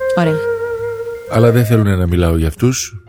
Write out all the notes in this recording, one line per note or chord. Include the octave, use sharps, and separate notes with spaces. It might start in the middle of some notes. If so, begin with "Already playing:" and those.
Already playing: C5
A#4
A#4
C5
D#5